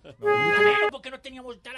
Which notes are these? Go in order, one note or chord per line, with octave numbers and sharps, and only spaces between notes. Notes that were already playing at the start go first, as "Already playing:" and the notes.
G#4